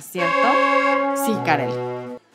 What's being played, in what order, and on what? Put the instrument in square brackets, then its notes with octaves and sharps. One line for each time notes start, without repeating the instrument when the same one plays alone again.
[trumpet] C#4 [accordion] C5 C#5
[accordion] B2